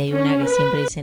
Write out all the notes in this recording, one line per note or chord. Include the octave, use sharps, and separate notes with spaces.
C#4
B4